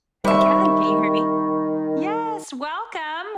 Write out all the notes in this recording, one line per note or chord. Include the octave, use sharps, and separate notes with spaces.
C3 D#3 G3 E5 B5 C#6